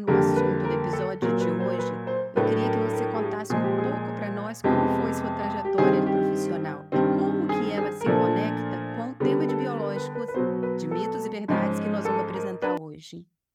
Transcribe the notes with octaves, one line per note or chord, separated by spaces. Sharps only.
F2 D3 G3 A#3 A#4
B4
A#4
A4
A#2 F#3 A#3 A#4
B4
C5
B4
C5
A2 F#3 A3 D4 B4
A#4
A#4
G#4
G4
A#2 F3 G#3 G#4
G4
G#4
G#4
F2 C3 F3 G#3 B3 G4
G4
G2 D#3 G3 C4 G#4
G4
G2 D#3 G3 C4
G#4
G#4
A#4
A#2 F3 A3 D4 A4
D3 G3 B3 A#4
A4
A#4
B4
B4
B4
B2 F#3 B3 C5
B4
A4
G#2 F3 G#3 C#4
A4
A#4
D4 B4